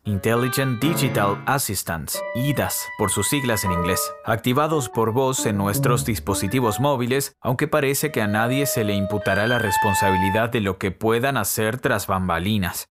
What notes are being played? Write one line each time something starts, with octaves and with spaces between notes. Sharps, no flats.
C#3
G4
A2 C#3 F3
D5 B5
A4 D5 D#5 B5
F#4
A5
D4
D#3
C#3
D2
D4
A6
F#5
D#5
G6
A5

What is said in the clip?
Intelligent Digital IDAS por sus siglas en inglés, activados por voz en nuestros dispositivos móviles, aunque parece que a nadie se le imputará la responsabilidad de lo que puedan hacer tras bambalinas.